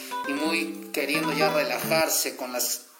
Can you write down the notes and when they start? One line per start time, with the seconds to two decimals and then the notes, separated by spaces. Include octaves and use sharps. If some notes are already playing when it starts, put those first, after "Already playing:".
Already playing: C4 G4 D5
0.11 B4
0.24 C5
0.36 B4
0.46 G3 D4 A4
1.14 E3 B3 E4 D5
1.23 B4
1.31 A4
1.40 G4
1.49 B4
1.83 D3 A3 E4 A4